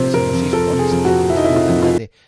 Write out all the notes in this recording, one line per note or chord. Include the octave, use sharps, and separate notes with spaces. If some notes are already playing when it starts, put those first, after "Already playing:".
Already playing: C3 F3 C5
F2 A#4
F2
F3 A4
C3
G#4
F2
F#4
F2
F3 E4
D#4
E4
C3
F4
F2
F4